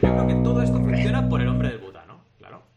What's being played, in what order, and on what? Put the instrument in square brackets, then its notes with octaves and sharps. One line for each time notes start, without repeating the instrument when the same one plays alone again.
[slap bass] B1 B2